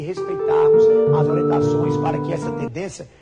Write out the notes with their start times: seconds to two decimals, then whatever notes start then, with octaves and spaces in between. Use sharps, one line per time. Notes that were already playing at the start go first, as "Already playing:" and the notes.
0.17 G4
0.39 A4
0.73 A#3
0.89 D5
1.06 D3
1.30 E6
1.61 A#2
1.83 B3
2.42 A#3